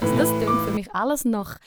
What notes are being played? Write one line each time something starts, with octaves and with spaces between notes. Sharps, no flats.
A2 E3 B4
B4
D6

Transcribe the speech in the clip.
Also Ja. das tönt für mich alles nach